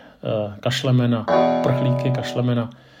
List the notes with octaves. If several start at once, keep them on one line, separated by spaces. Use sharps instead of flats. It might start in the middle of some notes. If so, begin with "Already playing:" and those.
E2 B2